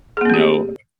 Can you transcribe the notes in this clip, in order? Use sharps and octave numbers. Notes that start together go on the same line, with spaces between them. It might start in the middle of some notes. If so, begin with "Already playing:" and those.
A3 A#3 C4 G4 G#4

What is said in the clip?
you know